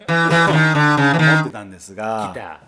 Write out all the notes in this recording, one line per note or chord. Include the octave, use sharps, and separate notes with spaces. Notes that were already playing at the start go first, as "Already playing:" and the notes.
E3
E3
D3
D#3
D3
C#3
E3
D#3